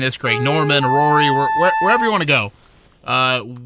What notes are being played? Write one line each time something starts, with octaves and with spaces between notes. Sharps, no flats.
G#4
A5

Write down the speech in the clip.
this, Greg Norman, Rory, where, where, wherever you want to go, uh,